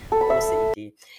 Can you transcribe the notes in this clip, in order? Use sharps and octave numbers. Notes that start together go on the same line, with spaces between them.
A4
B5
E5